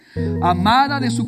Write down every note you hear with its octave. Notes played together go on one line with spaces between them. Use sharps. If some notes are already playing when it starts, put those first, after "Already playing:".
F#2 E3 B3 A#4
G#4
A#4
A#2 A#3
G#4